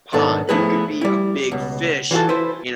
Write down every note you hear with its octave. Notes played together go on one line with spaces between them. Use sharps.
B1 G#2 D#3 B3 D4 A4
F3 A3 B3 E4 G#4 B4
G3 E4
C#2 B2
E3 F4 F#4 A4
E4 B4 C5